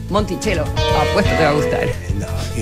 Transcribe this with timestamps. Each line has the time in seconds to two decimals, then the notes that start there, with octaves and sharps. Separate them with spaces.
0.24 C#4
0.77 D#4 A#4 D5
1.25 E2 F#4 E5
1.55 A4 B4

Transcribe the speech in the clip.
Monticello, apuesto te va a gustar.